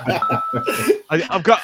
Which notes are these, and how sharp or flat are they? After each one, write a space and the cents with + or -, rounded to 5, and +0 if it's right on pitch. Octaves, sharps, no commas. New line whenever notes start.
E6 -5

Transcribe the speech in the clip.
I, I've got.